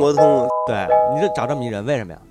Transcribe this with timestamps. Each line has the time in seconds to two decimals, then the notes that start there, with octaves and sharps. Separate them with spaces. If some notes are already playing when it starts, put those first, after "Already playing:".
Already playing: B4
0.17 B4 D#5 G#5
0.88 B4 D#5 G#5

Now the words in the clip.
国通对你这找这么一人，为什么呀？